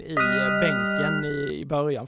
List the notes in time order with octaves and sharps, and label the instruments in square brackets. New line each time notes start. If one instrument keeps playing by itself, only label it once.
[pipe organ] G3 F6 [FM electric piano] D#5 D#6 [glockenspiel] F#6 B6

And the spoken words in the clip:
i bänken i, i början.